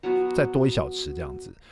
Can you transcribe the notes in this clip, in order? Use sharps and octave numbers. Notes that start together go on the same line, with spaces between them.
F#3 B3 F#4